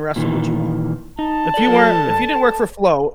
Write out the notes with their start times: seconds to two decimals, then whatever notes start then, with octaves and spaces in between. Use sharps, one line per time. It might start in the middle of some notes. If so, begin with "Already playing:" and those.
0.16 A#2 D#3 E3
1.19 D#4 A5
1.54 A4 D5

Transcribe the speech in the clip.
wrestling would you want? If you weren't if hmm. you didn't work for Flow,